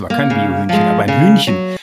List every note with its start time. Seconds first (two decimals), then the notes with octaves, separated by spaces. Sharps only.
0.10 A#3
0.30 C#3
0.69 F3 G#3
1.08 C#3
1.47 F#3